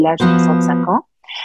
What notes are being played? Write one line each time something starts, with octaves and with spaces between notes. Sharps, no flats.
F3 B3 F#4 C5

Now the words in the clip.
l'âge de 65 ans.